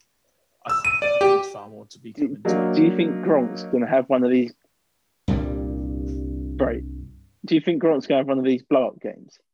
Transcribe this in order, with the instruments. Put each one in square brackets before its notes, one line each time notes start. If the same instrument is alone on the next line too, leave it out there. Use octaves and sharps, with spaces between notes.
[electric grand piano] E6
D#7
D5
G4
[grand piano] F#3 A#3 D4 D#4
[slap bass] C2 G2 A#2 G3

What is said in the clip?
I, th- I think it's far more to be coming to. Do you think Gronk's going to have one of these? Right. Do you think Gronk's going to have one of these blow up games